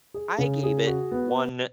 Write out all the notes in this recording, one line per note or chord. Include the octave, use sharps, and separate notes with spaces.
G#4
C#3
G#4
F#4
B3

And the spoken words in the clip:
I gave it one